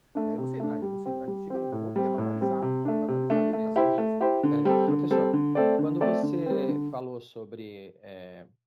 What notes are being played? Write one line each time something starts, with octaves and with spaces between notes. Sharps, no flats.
A3 D4
C3
A3 D4
G3
C4 G4
G3
C4 G4
A2
G3 C4
A2
G3 C4
C3
A3 D4
C3
A3 D4
A3
E4 G4 C5
A3
E4 G4 C5
D3
G3 C4 A4
D3
G3 C4 A4
D3
A3 C4 A4 D5
D3
A3 C4 A4 D5
D3
G3 C4
D3